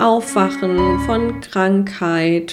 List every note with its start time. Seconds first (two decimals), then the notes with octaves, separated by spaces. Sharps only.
0.22 C#4
0.78 A1 D2 D5 B5